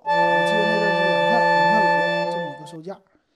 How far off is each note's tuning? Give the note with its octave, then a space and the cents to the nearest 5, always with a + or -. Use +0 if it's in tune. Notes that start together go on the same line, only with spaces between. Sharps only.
F3 -35 D5 +0 A5 -5